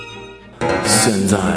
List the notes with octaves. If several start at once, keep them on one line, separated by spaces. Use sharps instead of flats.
E2
F#2
G#2
A2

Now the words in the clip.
现在